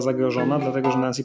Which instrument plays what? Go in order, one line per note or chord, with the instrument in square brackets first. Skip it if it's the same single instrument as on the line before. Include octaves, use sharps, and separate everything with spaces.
[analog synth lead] D#4
[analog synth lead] E3 [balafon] C#4 E4 A4
[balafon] G4 F#5
[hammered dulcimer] B3 [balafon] F5 A5 [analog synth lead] D6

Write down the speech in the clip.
zagrożona, dlatego że Nancy